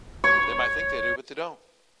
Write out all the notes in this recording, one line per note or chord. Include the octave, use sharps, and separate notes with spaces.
C#5